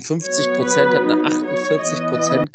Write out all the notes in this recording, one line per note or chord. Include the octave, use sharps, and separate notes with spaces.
F#3 B3 C#5
B4
D#4
C#5
E3 B3 D#5